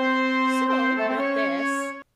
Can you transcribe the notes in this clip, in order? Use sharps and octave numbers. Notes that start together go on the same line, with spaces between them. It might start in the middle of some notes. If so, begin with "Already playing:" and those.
Already playing: C4 C5
C4 C5
A3 A4
C4 C5
C#4 C#5